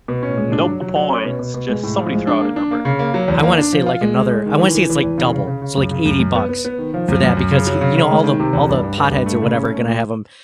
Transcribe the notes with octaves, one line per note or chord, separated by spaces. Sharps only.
B2
C#4
G#3
D4
F#3
F#3
F#3
C#4
B2
B2
B2
G#3
A2
F3
G#3
D4
A#3
D4
A#3
C#3
A#3
F#3
E2
A#3
D4
F3
F4
G#3
G#3
G#3
D#3
E3
E3
E3
E2
C#3
C#3
C#3
C#3
F#2
C#3
F#2
F#2
B3
B3
B3
D#3
F3
F#2
F#2
F#2
C#3
F#3
C#3
C#3
G#3
D#3
C3
E2
G2
G2
G2
G2
A3
C#3
C#4
A3
A#2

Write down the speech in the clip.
no Hmm. points, just somebody throw out a number. I want to say like another. I want to say it's like double. So like 80 bucks for that because he, you know, all the all the potheads or whatever are gonna have him